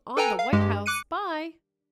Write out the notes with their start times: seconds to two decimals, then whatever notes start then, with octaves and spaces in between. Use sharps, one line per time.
0.17 A4 B4 G5 G#5 A#5
0.39 F5
0.53 G2 G#3 G4
0.86 D6 F#6 C#7 D#7